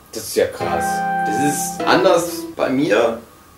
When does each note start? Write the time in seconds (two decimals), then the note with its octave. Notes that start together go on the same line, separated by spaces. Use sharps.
0.61 F3 G#3 C4 G5
1.80 E4 F4 B4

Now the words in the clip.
Das ist ja krass. Das ist anders bei mir.